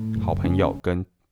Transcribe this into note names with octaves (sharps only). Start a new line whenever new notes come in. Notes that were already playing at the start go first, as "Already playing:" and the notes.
Already playing: A2
F#1
C#4